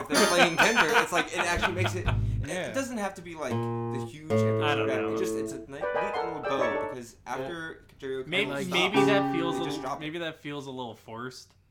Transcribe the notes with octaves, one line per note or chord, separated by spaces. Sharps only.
C#4 D#4 F4 G4 D#5 A5
C6
A5
A#3
G#2
G#1 B2
A#2
A2
B4 D5 G5
A#4 D5 D#5 G5 G#5 B5
A4 A#4 F#5 C6
G#4 D5 G5 E6
D#4 C#5 D5 E5 C#6
D4 A4
C#3 G4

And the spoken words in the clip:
If they're playing Denver, it's like it actually makes it. Yeah. It doesn't have to be like the huge epic I don't showdown. know. It just it's a neat little bow because after Jerry Maybe O'Connell maybe stops, that feels they a, just drop it. maybe that feels a little forced.